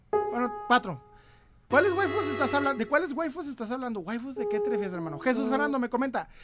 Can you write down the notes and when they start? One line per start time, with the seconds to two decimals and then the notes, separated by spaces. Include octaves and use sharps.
0.13 G#4
1.71 G2 F#4
2.04 G#4 E5
4.37 G#4
4.94 E4
5.34 A3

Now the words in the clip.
Bueno, Patro. ¿Cuáles waifus estás hablando? ¿De cuáles waifus estás hablando? ¿Waifus de qué te refieres, hermano? Jesús Fernando me comenta.